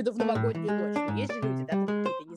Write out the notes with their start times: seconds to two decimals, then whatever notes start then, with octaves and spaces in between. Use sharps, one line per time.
0.20 A3
0.35 A2
0.55 E3
0.68 G#3
0.96 D4
1.08 G#2
1.30 D5
1.42 C3
1.72 G3
1.88 G#3
2.06 C5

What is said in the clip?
виду в новогоднюю ночь. Но есть же люди, да, там какие-то, не